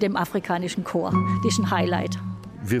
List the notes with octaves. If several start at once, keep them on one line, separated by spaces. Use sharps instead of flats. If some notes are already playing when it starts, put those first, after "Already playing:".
G#2 F#3 C#6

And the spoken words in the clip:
dem afrikanischen Chor. Das ist ein Highlight. Wir